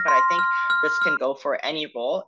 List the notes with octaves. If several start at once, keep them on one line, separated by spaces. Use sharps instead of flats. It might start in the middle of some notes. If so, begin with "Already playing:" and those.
Already playing: F6 A#6
C6
F6
F6
F6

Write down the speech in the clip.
but I think this can go for any role.